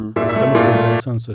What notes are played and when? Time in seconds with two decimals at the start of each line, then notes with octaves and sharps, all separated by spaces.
0.16 A#2 E5
0.29 E5
0.36 A3
0.55 A#2 F4
0.75 A3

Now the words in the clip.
Мгм. Потому что у DualSense